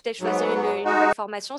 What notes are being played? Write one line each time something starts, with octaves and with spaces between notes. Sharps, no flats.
G#2 F#3 B3
G#3 D#4 F#4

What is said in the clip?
Peut-être choisir une, nouvelle formation.